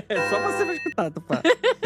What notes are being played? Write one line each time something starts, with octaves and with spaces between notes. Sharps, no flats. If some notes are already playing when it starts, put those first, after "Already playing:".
G#2 F4 G4 B4 C5 G5 A#6 E7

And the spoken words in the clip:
é só você vai escutar, Tupá.